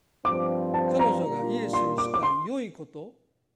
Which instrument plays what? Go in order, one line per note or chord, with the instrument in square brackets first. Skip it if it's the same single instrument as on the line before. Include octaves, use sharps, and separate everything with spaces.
[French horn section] G2 F3 C4 [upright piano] D6
[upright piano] A5
A#5
[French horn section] A#2 G3 D4 F4 A#4
[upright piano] C6
D6
D6
C6